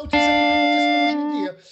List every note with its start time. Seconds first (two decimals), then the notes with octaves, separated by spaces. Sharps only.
0.13 D4 F5